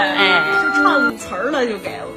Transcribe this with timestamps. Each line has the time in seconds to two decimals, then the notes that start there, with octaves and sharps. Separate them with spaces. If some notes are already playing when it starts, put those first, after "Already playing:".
Already playing: D4
0.16 G4 F6
0.44 G4
0.73 D4